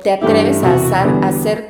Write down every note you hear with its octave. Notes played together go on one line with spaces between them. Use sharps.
G2 E3 A3 E4 G4
E1 E2 C3 F#4
E2 D3 G3 B3